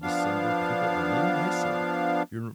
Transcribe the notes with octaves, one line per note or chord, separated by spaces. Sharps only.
F3 B3 D4 F5